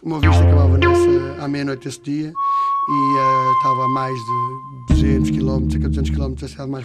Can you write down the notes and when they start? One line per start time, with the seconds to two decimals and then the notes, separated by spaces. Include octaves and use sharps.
0.23 F2
0.82 F4
2.36 C#6
2.88 C6
4.28 C6
4.90 D2 D#3